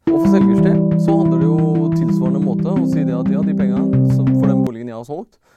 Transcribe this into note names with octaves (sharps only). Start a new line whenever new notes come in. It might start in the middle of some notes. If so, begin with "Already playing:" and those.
E4
G3
G3
E3
E3
E3
E4
E3
E3
E3
E4
E3
G3
G3
G3
E3
C4
E3
E3
G3
G3
G3
C4
C3
C3
C4
G3